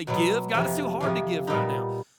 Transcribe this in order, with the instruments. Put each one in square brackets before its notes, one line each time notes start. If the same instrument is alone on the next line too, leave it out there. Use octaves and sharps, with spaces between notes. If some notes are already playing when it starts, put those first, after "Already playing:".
[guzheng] B2 F#3 B3
F2 C3 F3
F2 C3 F3
A#2 G3 B3 D#4